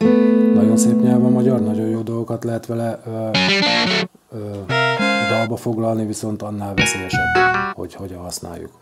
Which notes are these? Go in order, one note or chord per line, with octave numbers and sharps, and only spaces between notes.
A3 B3
F#3 C#4
G3
A#3 D4
F#3 A3
C3 A#4 E5 F5
G#3 C#4 C5 F5 G#5
E4 F#4 A#4 G#5
D#1 F#5
F#3 C#4 F#4
G3